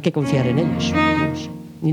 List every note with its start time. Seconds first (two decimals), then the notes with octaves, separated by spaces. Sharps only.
0.20 F2 D#3 A#3 C#4
0.95 D#4